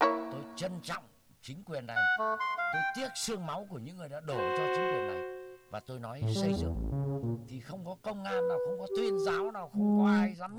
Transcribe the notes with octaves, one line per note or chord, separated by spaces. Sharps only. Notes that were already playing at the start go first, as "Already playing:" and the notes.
A#3 E4 C#5
F#5
A3
C6
F5
G5
F#4 C5
A2
G3
E2
A1
C#3
C#3
A#2
B4
G4
G#3